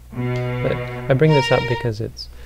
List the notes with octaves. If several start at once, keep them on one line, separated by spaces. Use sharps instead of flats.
B2
A#4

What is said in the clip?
But I bring this up because it's